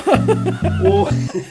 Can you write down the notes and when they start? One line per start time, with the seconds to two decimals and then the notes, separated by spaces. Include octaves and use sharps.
0.15 A#2 F#3 A#3 C#4
0.62 F#2 D#3 G#3
1.10 B2 A#3 C#4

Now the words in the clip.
o...